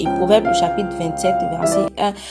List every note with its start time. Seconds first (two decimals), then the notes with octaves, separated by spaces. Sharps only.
0.05 C#2 C#3 F3 G5
0.45 F5
1.23 F5
1.62 E3 G3 E5
1.72 D5